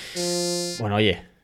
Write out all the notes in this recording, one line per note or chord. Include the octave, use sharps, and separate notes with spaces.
F3 F4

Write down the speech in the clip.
Bueno, oye,